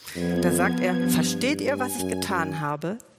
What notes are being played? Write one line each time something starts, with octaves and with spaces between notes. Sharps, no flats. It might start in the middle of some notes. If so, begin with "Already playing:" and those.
F2 F3 B3 G#6
G2
G#5
F#2
F#2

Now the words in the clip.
Da sagt er, versteht ihr, was ich getan habe?